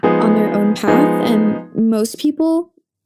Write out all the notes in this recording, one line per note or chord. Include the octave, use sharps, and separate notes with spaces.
F3 G#3 B3 D#4 G#4
F3 G#3 B3 D#4 G#4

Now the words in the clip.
on their own path. And most people